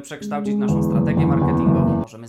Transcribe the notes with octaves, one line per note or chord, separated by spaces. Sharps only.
G#3
G#3
E2
F#1
E2
E2
F#1